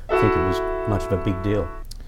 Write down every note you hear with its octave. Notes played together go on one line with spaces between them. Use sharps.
E4 F#4 A4 E5